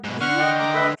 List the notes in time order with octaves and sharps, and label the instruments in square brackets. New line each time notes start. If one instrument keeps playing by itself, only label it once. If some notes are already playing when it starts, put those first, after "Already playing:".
[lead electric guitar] G#2 B2
[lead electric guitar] D3 [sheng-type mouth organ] F#5 C#6 F6
[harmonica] D#5 G5
[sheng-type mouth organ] A#5 D6
B4 E5 B5